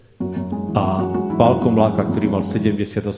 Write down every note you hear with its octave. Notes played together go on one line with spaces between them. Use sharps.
F#2 F#4
F#2
G#3
E3
F#2
F#2 F#4
G#3 F#4
E3 E4
F#2 F#4
F#2
G#3
E3
F#2
F#2
G#3
E3